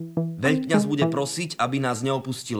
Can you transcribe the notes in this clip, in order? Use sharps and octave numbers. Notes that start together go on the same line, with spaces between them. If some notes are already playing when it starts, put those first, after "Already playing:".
Already playing: E3
E3
C4
G#3
E3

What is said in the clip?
Veľkňaz bude prosiť, aby nás neopustil